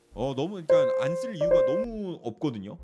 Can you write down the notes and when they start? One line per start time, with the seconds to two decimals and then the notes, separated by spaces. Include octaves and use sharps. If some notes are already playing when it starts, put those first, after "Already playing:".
0.70 C5
1.41 D5
1.51 C5